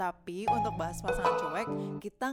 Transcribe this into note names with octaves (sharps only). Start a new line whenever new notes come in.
A1 G#5
B4
A3 B4 B5 D#6 E6 F#6
D3 G3 D4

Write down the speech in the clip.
tapi untuk bahas pasangan cuek, kita